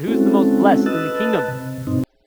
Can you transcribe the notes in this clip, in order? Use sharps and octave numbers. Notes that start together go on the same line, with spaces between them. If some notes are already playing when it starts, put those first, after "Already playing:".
G#3 C4 C#4 E4 F#4 A4
B4 D#5 A5 E6 F#6 A6
C3
G2 B2 C4 D#4